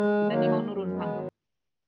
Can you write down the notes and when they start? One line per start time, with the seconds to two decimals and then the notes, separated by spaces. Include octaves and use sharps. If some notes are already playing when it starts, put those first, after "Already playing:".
Already playing: G#3
0.26 D#3 F#3 A#3
0.66 F#2
0.91 G#3 B3
1.05 D#3 F#3